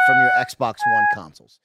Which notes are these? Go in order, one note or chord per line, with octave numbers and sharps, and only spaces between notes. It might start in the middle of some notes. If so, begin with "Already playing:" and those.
Already playing: F#5
G#5